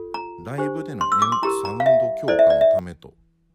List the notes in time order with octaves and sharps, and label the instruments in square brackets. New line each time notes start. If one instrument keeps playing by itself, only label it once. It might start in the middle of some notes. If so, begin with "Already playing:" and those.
Already playing: [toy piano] F4 A4
A#5
D4 G4 C5
C6
E6
D6
C6
E4 G4 A#4 A#5
A#5
F5
E5
E4 A4 C5 D5
E5
D5
E5